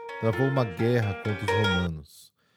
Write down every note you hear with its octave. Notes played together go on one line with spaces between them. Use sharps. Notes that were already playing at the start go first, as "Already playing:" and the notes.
Already playing: A#4
C#4
F4 A4
A#3
C#4 G4
A#3
C#4 G4
C#4 A#4
A#4
G4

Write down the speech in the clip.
travou uma guerra contra os romanos.